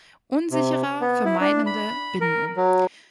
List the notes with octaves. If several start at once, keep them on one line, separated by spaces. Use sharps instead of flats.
C3
B3
E4
D4
B5
A#4
F#3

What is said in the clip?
Unsicherer, vermeidende Bindung.